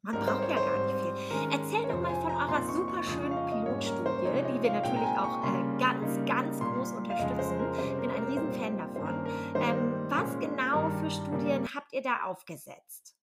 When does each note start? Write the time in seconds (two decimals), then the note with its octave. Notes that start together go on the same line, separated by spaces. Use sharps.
0.13 G#2 G3 C4 D#4 A#4
0.28 C5
0.42 C#5
0.57 C5
0.72 G#2 G3 C4
1.31 D#3 G#3 C#4 A#4
1.84 C#5
1.89 F2 C3 F3 C5
2.09 G#5
2.29 A#5
2.48 A#2 F3 C4 D#4 C6
2.69 C#6
2.88 C#6
3.07 F2 C#3 F3 G#3 D#4 D#6
3.22 C#6
3.31 F5
3.37 D#5
3.52 D#5
3.66 G#2 G3 A#3 C#4 C#5
3.86 A#4
4.06 C5
4.25 C3 F3 G#3 C4 D#4 C#5
4.45 D#5
4.64 F5
4.83 A#2 G#3 C4 D#4 G5
4.96 A#5
5.03 G#5
5.24 C#6
5.43 C#3 G3 A#3 C6
6.02 C#3 G3 A#3 D#4
6.61 A#2 G3 A#3 C6
7.10 F5
7.19 F2 C#3 G#3 D#5
7.39 C5
7.59 A#4
7.79 C3 G3 C#4 C5
7.99 A#4
8.14 C5
8.18 A#4
8.37 A#2 G3 C4 D#4 C5
8.96 G2 D#3 A#3 C#4 C5
9.06 A#4
9.26 A#4
9.55 D#3 G3 A#3 D#4 C5
10.14 A#2 G#3 C#4
10.73 G2 D#3 G3 A#4
11.31 C#3 G3 A#3 C#4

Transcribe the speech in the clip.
Man braucht ja gar nicht viel. Erzähl noch mal von eurer super schönen Pilotstudie, die wir natürlich auch, äh, ganz, ganz groß unterstützen. Bin ein Riesenfan davon. Ähm, was genau für Studien habt ihr da aufgesetzt?